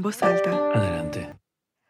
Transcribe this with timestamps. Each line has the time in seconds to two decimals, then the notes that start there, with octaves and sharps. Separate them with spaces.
0.22 G4 D5
0.52 D4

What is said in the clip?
voz alta. Adelante.